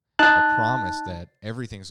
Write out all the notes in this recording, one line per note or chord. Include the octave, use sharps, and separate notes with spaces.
D#4 A5 F#6